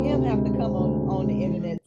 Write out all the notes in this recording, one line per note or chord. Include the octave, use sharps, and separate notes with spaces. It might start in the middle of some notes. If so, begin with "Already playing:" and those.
Already playing: D2 C4
C3
G#3
C4
D2
C3
G#3
E3